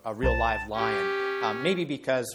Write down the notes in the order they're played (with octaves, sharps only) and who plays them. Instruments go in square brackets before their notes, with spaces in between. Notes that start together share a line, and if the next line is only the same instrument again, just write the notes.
[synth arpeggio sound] B1 A#4 C5 [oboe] A5
[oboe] C#4 [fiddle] G4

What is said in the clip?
a real live lion. Um, maybe because